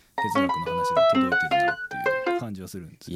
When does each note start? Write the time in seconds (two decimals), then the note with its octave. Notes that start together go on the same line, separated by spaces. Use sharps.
0.18 A#5
0.35 C#4
0.49 B5
0.66 B4
0.97 E5
1.15 C4
1.32 F#5
1.51 F4
1.68 F#6
1.91 G5
2.06 C5
2.26 F4